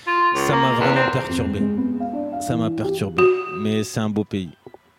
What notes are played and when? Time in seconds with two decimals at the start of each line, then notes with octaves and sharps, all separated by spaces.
0.07 F4
0.34 C#2
0.52 A#3
0.80 E2
0.95 C4
1.28 F2
1.46 G#3
1.60 G#3
1.78 B3
2.00 F5
2.13 D4
2.32 F5
2.50 E3
2.84 G4
3.19 F#4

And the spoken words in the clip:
ça m'a vraiment perturbé. Ça m'a perturbé. Mais c'est un beau pays.